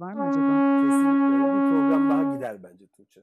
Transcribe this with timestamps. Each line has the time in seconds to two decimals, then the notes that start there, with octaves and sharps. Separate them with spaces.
0.16 C#4
1.44 C#4